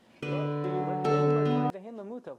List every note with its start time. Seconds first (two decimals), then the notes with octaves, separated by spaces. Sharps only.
0.22 D3 B4
0.64 F#3
1.04 D3 A4
1.45 B3